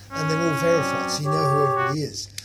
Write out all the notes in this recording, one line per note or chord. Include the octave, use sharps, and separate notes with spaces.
C#4
F#3 C4 D5
G4 C#5
F#4